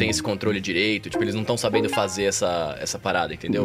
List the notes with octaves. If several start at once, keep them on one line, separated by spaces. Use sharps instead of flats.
D#4
G2
E4 F4 C5
C#4 G#4 A#4
G#5 C6 F6